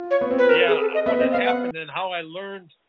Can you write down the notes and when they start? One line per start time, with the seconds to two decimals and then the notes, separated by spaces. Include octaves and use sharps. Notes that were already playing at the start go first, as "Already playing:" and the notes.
Already playing: F4
0.11 C#5
0.21 B3
0.31 C4
0.38 B4
0.49 A#4
0.68 G#4
0.81 A4
0.94 D#5
1.06 B3 E5
1.19 C4 D#5
1.32 B3 F5
1.45 F#5